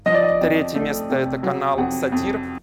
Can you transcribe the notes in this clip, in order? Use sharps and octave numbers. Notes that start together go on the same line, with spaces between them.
F3 D#5
D5
D#5
F2
A3
C3
F#3
F2 F#5
F2